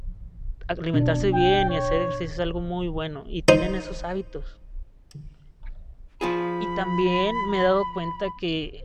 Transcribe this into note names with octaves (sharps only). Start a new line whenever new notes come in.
B2 D4
G5
C#5
D#4 C5
F3 F4 G#4 B5